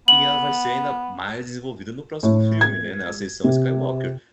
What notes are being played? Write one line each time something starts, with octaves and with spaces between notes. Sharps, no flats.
B3 F#7
A2
G#6
C3